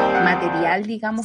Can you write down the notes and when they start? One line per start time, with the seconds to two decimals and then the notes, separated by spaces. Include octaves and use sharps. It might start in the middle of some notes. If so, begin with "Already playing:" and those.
Already playing: D#2 D#3 G3 C4 C5
0.15 F#5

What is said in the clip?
material, digamos.